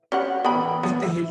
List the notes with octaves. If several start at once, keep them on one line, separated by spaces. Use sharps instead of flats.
C#4 G4 F#5
B3 G5 B5
B3